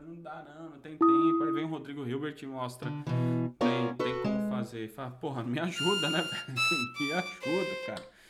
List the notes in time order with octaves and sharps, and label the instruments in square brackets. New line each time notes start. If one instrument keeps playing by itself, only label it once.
[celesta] E4 D#6
[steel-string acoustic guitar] D3
B2 E3
B3 C#4 F4 A#4 C#5 D5
F#4 A4 B4
G#3
[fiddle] F6
E6
D6
C5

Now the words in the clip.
não dá não, não tem tempo. Aí vem o Rodrigo Hilbert e mostra tem, tem como fazer. Fala, porra, me ajuda, né, velho? Me ajuda, cara.